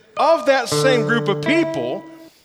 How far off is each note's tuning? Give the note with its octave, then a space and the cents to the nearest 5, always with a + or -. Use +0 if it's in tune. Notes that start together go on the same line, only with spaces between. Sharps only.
D#5 -40
D3 +10
E4 -20